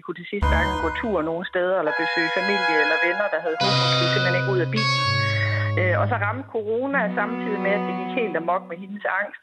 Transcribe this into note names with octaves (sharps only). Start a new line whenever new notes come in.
D2 D#4 B4 C6
B4 F5 G#5
F5
C3 B4 D#5
C#5
G#2
F#3 B3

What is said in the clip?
kunne til sidst hverken gå tur nogen steder, eller besøge familie eller venner, der havde hund. Hun ville simpelthen ikke ud af bilen. Øh, og så ramte corona samtidig med, at det gik helt amok med hendes angst,